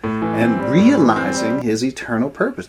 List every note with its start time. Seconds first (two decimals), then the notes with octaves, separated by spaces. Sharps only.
0.04 A2
0.22 E3
0.41 C4
0.59 G3
0.78 A2
0.97 E3
1.16 C4
1.34 G3